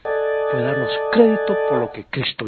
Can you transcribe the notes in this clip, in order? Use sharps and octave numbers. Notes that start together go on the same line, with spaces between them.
A4 D5 D#5 F#5 G#5 A5